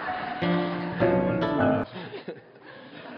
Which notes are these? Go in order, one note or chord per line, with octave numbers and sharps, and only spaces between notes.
F#5
F3 D4
B1 B2 F3 C#4 F4
D4 E4 A4
G#1 A3 F#6